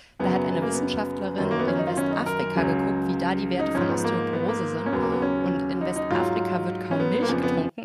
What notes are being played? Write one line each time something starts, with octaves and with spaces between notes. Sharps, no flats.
F#2 C#3 F#3 B3
B3
A#3
B3
F#2 D#3 F#3
A#3
B3
C#4
D#4
F4
C#4
D#4
A#4
C#2 C#3 F#3
D#4
G#2 F3 C#4
B3
A#3
B3
A#3
C#4
D#2 C#3 F#3 B3
A#3
B3
C#4
D#4
D#4
G#2 F#3 F4
C#4
B3
A#3
F2 C#3 F3 B3
B3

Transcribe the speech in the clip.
Da hat eine Wissenschaftlerin in Westafrika geguckt, wie da die Werte von Osteoporose sind. Und in Westafrika wird kaum Milch getrunken.